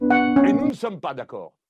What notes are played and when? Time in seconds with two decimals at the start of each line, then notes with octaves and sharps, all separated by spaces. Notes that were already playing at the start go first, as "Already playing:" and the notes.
Already playing: B3 D4 B4
0.10 F#5
0.36 C#4